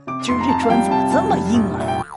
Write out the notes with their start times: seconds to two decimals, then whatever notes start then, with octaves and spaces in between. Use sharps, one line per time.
0.07 C3 D6
0.29 F1 C6
0.41 A#5
0.49 F2 A5
0.63 F5
0.70 G3 G5
0.91 C3 A5
1.12 F1 A5
1.33 G3
1.54 A#1
1.74 A#2
1.88 G5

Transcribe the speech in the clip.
今儿这砖怎么这么硬啊？